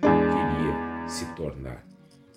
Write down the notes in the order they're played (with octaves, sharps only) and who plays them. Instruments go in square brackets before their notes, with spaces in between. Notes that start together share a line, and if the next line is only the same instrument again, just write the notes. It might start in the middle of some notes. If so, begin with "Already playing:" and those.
[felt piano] E2 G#3 D4